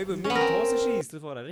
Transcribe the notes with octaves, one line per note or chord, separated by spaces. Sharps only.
C#4
B3
A#4
C4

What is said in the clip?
Ich will mir die Hose schießen vorher.